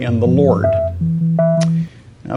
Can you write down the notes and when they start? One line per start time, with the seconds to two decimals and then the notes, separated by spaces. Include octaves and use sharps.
0.08 G2
0.26 F3
0.45 G2
0.64 F2 E5
0.83 F2
1.01 E3
1.21 E3
1.39 E3 E5
1.57 E3